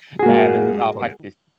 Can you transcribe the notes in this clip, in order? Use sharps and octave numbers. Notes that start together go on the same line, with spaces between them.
G#3 A#3 F#4 G#4